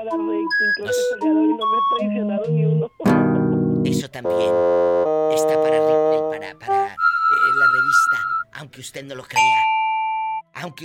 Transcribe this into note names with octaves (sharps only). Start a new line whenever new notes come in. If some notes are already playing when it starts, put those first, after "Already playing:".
E4
G#6
B4
D#4
C#6
G#3
D#3
G2 B2 D#3
F2
D#3
G4
E6 F6
A5 D7 F7